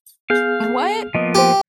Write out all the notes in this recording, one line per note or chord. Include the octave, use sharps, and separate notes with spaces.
B3 G#4 F5 G6
F3 A#3 B3 D#5
G4 C5 G5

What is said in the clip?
What?